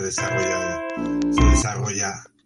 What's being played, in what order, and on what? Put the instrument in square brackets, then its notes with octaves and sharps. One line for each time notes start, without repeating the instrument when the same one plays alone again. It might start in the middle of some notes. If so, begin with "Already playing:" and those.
[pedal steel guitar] E4 C5
[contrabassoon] A#1
[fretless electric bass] B1 D4 [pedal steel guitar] C4 E4 C6